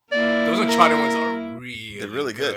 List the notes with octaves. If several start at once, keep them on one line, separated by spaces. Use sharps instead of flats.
A#3 E4 D5
A#4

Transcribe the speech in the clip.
Those Uncharted ones are really They're really good.